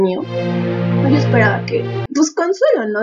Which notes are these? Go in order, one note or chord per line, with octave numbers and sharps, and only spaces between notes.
A#2 F3 C5
G#4
A#2 G4